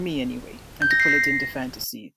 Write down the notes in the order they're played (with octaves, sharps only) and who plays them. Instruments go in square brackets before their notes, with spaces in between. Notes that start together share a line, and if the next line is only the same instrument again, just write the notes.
[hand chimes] G6
A#6
C7
A#6